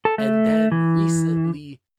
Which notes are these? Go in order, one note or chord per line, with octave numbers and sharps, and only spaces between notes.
A4
A3
E3